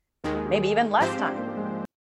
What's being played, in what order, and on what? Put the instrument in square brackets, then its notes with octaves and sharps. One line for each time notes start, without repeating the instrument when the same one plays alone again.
[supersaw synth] D#2 D#3 G#3 [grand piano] A#4
[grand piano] G#4
G4
G#4
[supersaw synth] G#2 F3 C4 G4 C5 [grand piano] F4
[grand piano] D4
A#3
A#3
G#3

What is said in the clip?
maybe even less time.